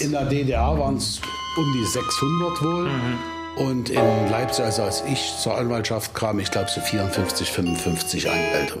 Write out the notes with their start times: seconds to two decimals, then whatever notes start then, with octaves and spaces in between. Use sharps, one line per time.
0.21 C3
0.53 D2
0.83 G#2
1.21 C6 F#6
1.95 C6 D#6
2.85 E4 B5
3.96 E4 F4 G4 G#4 C#5 D5
6.41 D5 F5 A5
7.15 C4 A#4
7.66 F#4 F7
8.25 E4 G#4 A4 D7 D#7 F#7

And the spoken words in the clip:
in der DDR waren es um die 600 wohl. Mhm. Und in Leipzig, also als ich zur Anwaltschaft kam, ich glaube so 54, 55 Anwälte